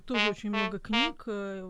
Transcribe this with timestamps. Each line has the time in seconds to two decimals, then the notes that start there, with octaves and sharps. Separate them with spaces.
0.15 G#3
0.53 A3
0.93 A#3